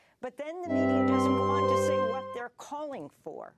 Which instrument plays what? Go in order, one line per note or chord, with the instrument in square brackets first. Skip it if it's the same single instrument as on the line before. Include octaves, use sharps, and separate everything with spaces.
[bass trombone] G2 [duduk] C4 [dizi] E5
[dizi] C6
[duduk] C5